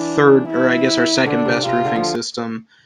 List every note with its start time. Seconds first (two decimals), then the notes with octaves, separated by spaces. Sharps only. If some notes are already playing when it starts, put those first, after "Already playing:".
Already playing: E3 D4
0.48 E4
1.26 D3 D4
1.46 C3
1.66 C3 F4
1.85 D3
1.96 F3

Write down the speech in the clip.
third, or I guess our second best roofing system.